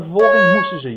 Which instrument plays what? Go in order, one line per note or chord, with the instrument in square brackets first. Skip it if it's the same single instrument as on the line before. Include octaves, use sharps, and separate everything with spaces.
[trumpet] C#5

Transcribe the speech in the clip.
vervolging moesten ze